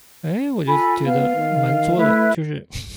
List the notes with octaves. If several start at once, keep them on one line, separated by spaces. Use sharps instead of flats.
F4 A4 G#5 B5
B3 F5
D#3
A3 E4 B4 E5